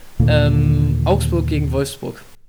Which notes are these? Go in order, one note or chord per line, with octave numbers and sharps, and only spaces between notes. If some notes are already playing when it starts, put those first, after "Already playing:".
D#2 A#2 D3 A#3